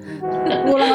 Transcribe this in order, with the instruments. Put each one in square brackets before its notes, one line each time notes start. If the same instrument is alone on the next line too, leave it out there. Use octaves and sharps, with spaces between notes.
[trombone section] G#2 E3 G#3 F#4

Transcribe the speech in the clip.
ulang